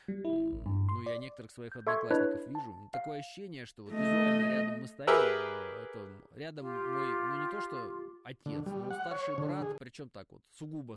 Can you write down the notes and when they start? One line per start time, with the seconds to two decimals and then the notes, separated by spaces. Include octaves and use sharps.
0.08 G3
0.25 E4
0.52 A1
0.66 G2
0.89 C6
1.06 D5
1.72 G6
1.87 A4 E5 C6 C#6 G#6
2.11 D4 E4 B4 C#5 D#5 B5
2.55 A5
2.94 F5
3.91 A3 D#5
5.07 G4 G#4 A#4 B4 E5
6.59 F4 G4
8.46 D3
8.66 G3
8.91 F#5
9.11 C#5
9.38 D3
9.62 G#4